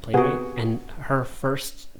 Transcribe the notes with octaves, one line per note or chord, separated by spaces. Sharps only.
C3 B3 F#4 G#4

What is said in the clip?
playwright, and her first